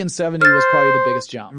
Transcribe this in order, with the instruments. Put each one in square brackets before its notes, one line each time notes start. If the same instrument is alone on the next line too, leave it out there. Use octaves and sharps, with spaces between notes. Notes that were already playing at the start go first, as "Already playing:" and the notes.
[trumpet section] C5 [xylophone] F6 A6